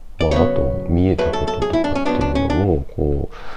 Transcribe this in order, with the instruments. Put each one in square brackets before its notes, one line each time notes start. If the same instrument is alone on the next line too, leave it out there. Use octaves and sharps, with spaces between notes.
[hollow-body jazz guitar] D5
C#3 F#3 B3 C#5
G#2 F#3 A3 B4
A4
A4
G#4
E4
D4
C#4
G#2 F#3 B3 D4
D4
C#4
D4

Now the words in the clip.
まあ、あと見えたこととかっていうのをこ